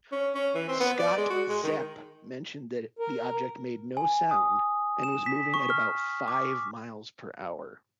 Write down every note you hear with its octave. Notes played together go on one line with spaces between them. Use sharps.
C#4
C#4
E3
C4
B3
D5
G#3
F#4
G#3
D#3
A#4
G#5
D#6
E7
B6
C#6
F6
D6